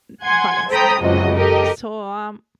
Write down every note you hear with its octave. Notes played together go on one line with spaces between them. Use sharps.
F#5 G#5 C6 G#6
A4 C5 G5 A#5 B5 D#6
C#2 F#2 C3 F#4 D#5
G4 A4 A#4 D#5